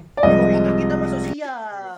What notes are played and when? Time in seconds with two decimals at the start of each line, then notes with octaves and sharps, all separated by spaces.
0.17 D5
0.23 C2 C3 F3 G#3 D#5